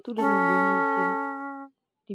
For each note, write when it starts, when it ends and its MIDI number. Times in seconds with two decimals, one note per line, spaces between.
0.19 1.63 61
0.19 1.40 69